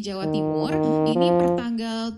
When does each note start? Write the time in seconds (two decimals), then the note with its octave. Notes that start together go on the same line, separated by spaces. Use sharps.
0.22 D#3
0.68 D#3
1.15 F3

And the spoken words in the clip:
Jawa Timur. Ini per tanggal